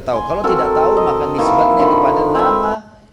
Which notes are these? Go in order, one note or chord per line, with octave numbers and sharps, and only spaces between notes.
G#5 C6
C4 F#4 A4 A#4
D#5
D#3 E3 A#3
D3 D#3 F3 B5
C4 B4 E5